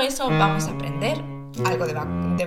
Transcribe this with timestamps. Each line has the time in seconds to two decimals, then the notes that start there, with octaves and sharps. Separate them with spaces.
0.28 D#3
0.70 C#3
1.56 B2
1.99 F2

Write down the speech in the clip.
eso vamos a aprender algo de, de